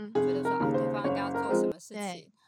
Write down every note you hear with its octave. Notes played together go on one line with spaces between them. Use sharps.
F1 G#4
A#4
D#2 C#3
C5
F#1 C#5
A#4
F3 G#3 C4